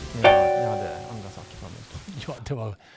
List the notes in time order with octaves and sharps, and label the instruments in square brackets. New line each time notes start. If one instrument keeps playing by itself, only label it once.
[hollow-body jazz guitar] F#4 C#5 D5 G5